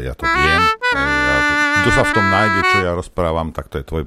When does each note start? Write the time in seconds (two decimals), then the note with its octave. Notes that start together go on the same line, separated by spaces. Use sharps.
0.23 E4
0.35 F#4
0.47 G4
0.58 A4
0.83 B4
0.94 C#4
1.06 D4
2.02 D4
2.13 E4
2.62 F#4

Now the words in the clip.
Ja to viem. Hej, ja to, kto sa v tom nájde, čo ja rozprávam, tak to je tvoj